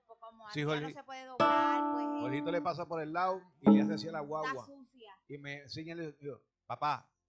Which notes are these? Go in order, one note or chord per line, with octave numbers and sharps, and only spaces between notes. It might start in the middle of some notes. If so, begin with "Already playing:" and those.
D4 E4
G#3 C#4 D#4 A4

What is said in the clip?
como si no se puede doblar, pues. Jorgito le pasa por el lado y le hace así a la guagua. Y me enseña, papá,